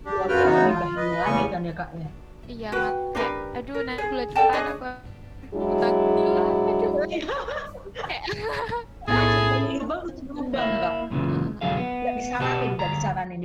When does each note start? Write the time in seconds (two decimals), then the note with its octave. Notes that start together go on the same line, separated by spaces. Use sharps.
0.05 D4 G4
0.29 F#2 F4 F#4 B4 G5 F6
0.45 C#3 E3 B3 D#4 F#4 C#5
0.67 F4
0.96 B4 D#5
1.25 E2 C#3 G3 G#5 C#6
2.72 F#4 B4 G5
3.15 D4 G4 A#4 B4
3.75 A#4
3.98 G#4
4.36 A4 D5 G5 A5
4.53 D4 G#4 C#5 D#5
5.53 F#3 G#3 D4 E4 G#4
9.08 B1 A2 B3 E4 G#4 A4 A6
10.54 A#3 E4
11.10 F#2 A#2 C#3 E3
11.61 B1 F#2 D3 F#3 G#4 F5
11.77 B3
12.39 B2 B3 G4 A5
12.79 D2 G2 A#5